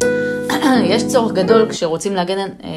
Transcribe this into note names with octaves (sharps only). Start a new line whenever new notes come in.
G#2 D#3 G#3 B3 F4 B4
G#2 D#3 G#3 B3 F4
G#4
C#3 F3 G#3 C#4 A#4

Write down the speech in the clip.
יש צורך גדול כשרוצים להגן אה,